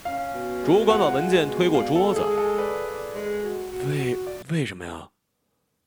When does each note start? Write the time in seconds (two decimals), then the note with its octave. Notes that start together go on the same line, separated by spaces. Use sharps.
0.05 C#4 F5
0.34 B2
0.62 G#3
0.90 F4 F#5
1.18 G#3
1.46 B2
1.74 D5 F5
1.96 A4
2.02 G#3
2.16 G#4
2.30 G#3
2.38 A4
2.58 B4 D5
2.86 D5
3.15 G#3
3.43 F#4
3.71 F#4
3.98 F#4
4.27 D5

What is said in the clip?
主管把文件推过桌子。为为什么呀？